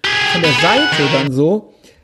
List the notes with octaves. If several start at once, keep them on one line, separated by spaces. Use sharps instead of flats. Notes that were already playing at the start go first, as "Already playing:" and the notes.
G4 G#4
B3
G#4 A4
F#5
D#3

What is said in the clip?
von der Seite dann so,